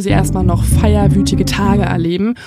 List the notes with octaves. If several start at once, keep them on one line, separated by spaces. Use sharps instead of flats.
G1 G2 D3 D4
B1 A2
F1 E2 C#3
D2 C#3 C#4
C4
C#4
F#1 F#2 C#3 C4
C2 C3 A#3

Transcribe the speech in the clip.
sie erstmal noch feierwütige Tage erleben